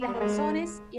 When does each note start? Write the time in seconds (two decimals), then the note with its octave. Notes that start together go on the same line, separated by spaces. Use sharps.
0.01 B3
0.08 G3
0.14 A#3
0.20 G#3